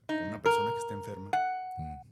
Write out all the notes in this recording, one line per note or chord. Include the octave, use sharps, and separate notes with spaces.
D#4
A#4
F#5